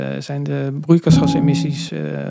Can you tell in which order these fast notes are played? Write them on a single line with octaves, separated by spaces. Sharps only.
E3 C4 C#4